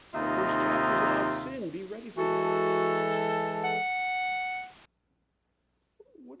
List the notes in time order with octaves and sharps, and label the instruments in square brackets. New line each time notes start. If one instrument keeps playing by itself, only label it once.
[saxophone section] D#2 C3 D#4 F4 E5
[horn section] E3 G#3 A4 [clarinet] F#4
[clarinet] F#5